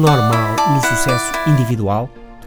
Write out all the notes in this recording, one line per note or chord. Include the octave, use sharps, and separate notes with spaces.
D5 F#5
E4 B5
D5 A5
E4 F#5
D5
E4